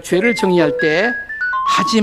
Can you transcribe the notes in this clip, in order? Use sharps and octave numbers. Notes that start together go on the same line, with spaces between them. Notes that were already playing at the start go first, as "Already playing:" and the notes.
C#5
C7
A5
B4
G#6
G#6
A6
F#6
C6
C#6